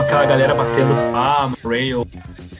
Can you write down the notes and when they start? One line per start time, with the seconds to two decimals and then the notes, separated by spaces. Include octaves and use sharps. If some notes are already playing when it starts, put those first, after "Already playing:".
Already playing: D5
0.08 A#2
0.39 A#2
0.96 D#5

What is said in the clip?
Aquela galera batendo palma, rail.